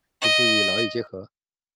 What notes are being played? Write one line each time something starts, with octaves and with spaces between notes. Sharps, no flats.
D#5